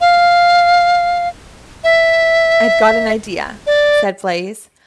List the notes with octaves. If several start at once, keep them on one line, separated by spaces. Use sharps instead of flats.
F5
E5
D5